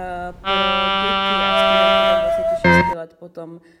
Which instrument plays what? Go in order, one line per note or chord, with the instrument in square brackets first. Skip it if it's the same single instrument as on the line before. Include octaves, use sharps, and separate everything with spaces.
[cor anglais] G3
[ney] E5
[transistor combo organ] F2 C5 [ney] A#5